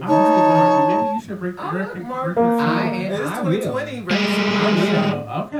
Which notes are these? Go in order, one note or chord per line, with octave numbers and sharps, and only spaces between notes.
D#4 C#5 A5
A#3
G3 G#3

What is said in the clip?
I we to like go. Marjorie. Maybe you should break the I record. like Marjorie. I am- It's I will. 2020 I reconciliation. will. Okay.